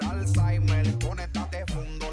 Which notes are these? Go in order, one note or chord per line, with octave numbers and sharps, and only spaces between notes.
E2
G2
G#2
G2
A#2